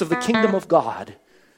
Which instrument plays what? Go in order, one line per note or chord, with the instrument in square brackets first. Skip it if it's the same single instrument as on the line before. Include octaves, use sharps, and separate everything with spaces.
[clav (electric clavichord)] B3
A3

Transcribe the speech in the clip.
of the kingdom of God.